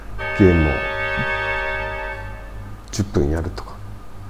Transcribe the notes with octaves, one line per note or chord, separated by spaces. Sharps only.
G4 A#4 C#5 D#5 G#5 A5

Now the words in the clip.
ゲームを 10分やるとか